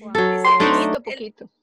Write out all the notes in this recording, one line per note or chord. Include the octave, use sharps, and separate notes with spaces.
F#3 A4
C6
A3 D4 D#4